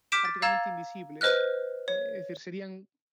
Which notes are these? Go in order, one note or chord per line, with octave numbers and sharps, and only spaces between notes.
D6 F6 G6 B6 D7 E7
A6
F5 A#5 E6 G#6 A6 E7
B4 C5 D#5 F6 F#6
C#5